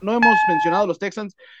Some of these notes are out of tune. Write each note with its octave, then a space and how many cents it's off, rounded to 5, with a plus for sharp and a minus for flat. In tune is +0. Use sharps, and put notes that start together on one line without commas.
A5 -45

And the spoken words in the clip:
No hemos mencionado los Texans